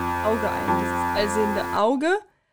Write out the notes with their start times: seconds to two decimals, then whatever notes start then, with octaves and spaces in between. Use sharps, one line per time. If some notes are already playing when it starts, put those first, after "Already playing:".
Already playing: F2
0.68 F2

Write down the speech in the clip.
Auge ein, dieses allsehende Auge,